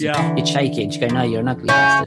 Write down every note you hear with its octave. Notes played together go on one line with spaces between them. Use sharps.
D3 E3
F2
C#3 C#4 E4 G6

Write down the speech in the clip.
Yeah. You'd shake it and she'd go, no, you're an ugly bastard.